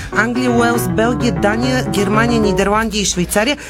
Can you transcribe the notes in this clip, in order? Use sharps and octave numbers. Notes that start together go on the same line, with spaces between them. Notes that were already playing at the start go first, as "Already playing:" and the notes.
B2
B2
B2
A2
B2
E3
D3
C#3
A2
B2
C#3
C#3
A2
B2
C#3
D3
F#3